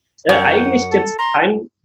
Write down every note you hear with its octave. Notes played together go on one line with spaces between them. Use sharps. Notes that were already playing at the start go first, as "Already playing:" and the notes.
F#2 F#5 G5
A4
A#5 C6